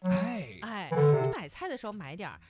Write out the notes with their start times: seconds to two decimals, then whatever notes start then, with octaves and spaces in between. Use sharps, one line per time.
0.04 F#3
0.91 E3
0.96 D3
1.12 C3